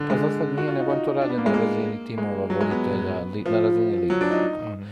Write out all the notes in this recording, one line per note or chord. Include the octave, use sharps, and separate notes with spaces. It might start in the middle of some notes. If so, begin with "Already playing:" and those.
Already playing: D3
G#3
F#4
F4
D#4
D#4
D4
B3
A#3
G#3
A#3
G#3
F#3
G#3
B3
F3
F#3
D4
D#4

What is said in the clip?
jel? Pa za sad nije, nego on to rade na razini timova, voditelja, li- na razini lidera. Kao.